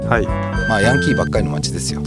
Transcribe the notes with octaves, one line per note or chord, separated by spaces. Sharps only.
G2 E3
G6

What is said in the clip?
はい。まあヤンキーばっかりの町ですよ。